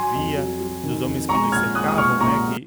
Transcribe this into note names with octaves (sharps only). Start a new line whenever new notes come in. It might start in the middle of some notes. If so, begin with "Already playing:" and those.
Already playing: F#3 G#5 C6
F2
F#3
F#3
D#3
F2
G#3 A#5 C#6
A#2 F6 G#6
G#3 D#6 F#6
D#6
A#2 C#6 F6
A#2 A#5 C#6